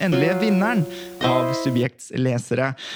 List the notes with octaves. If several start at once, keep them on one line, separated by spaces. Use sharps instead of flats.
F#3 F4
E4 C5 D#5